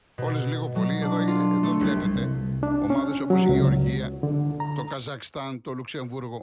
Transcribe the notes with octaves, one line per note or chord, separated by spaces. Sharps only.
B2
F#3
D4
F4
A3
C2
C2
D4
C#4
F#3
C#2
D3
A#5